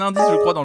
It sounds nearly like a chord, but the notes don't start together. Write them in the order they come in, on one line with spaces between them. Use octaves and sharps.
D5 G#4 D#5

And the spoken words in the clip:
indice, je crois, dans